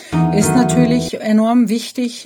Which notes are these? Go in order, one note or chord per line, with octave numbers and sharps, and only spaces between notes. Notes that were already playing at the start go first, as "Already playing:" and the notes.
E2 D#4
D#3 F#3 A3 D#4
E2